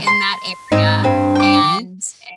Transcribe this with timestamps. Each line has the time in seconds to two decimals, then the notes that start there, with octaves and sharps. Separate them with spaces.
0.07 C6
0.72 G#2 C4 D#4
1.04 G2 C4
1.35 G5 D6